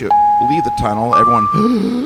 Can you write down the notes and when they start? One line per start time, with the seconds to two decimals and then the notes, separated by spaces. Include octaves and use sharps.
0.11 G#5
1.13 D6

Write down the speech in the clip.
you leave the tunnel, everyone,